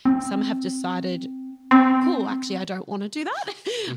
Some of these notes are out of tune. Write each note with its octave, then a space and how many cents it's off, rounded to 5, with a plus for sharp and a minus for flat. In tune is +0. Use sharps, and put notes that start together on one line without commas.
C4 +0
C4 -10